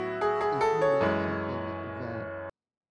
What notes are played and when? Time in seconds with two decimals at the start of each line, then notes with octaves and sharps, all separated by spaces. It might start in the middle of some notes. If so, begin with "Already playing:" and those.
Already playing: A2 F#3 B3 E4 F#4
0.21 G#4
0.41 G#4
0.61 A4
0.81 C#5
1.01 F#2 E3 G#3